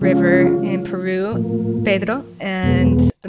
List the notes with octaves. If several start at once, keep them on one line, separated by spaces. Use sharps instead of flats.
C#3 F3 G#3 C#4 F4
A2 F3 A#3
E2 B2 G#3 B3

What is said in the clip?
River in Peru Pedro, and the